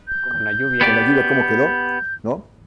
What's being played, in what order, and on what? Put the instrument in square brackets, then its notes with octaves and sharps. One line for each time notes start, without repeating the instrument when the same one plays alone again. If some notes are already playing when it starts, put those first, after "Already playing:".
[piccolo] G6
[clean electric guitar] B3 G4 D5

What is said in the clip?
con la lluvia con la lluvia cómo quedó, ¿no?